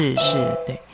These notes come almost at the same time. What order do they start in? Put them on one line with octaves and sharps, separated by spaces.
E5 B4 C5